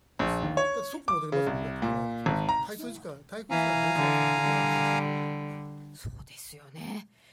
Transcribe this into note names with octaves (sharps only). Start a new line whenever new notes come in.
A#1
D#2
C#5
D6
C#3
C2
A#2
G#1
A#5
E3 F5 G#5 A#5
D3
D3 G3